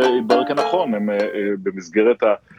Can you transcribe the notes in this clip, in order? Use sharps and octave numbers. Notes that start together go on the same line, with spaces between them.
F#4 G4 A5
D4 G#4 F5
A3 A#3 G#5
C5